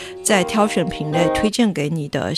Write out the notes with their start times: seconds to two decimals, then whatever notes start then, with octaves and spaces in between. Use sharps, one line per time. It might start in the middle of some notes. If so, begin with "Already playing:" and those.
Already playing: F2 F#3
0.28 D#2 D#3 A#3
1.12 D#3 G#3 C4 D#4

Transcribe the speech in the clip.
在挑选品类推荐给你的。